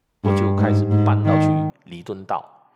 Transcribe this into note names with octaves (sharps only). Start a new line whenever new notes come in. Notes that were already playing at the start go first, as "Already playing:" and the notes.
G2
G#2
G#2
D#3